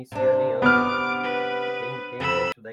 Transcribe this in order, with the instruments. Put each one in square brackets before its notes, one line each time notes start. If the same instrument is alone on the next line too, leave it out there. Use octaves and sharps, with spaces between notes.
[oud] C3 D4
[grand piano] B3 F6 [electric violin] D6
[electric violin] B4
[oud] F2 [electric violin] B5 E6